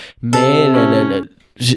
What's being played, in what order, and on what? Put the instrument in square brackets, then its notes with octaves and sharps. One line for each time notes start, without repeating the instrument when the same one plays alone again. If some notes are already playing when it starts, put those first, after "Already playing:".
[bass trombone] C3 [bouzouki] A4
[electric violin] C#4